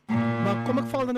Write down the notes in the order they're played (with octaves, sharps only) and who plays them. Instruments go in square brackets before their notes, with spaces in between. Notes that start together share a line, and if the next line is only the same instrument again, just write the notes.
[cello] A#2